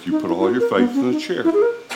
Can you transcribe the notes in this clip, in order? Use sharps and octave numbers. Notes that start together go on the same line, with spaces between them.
D#4
E4
E4
F#4
A#4
B3
C#4
D#4
E4
G#4
A#4